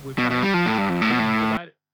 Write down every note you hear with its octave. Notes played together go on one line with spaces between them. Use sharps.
B2
B2
G3
F3
A2
G2
F2
A2
B2
A2